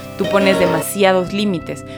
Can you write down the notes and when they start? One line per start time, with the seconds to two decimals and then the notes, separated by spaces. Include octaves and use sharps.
0.24 D#5
0.41 C#4
0.53 A#4
0.66 A4